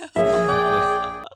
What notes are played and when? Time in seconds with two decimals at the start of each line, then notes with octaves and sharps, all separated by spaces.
0.16 A#1 A#3 G#4 C#5 E5
0.49 D5 G5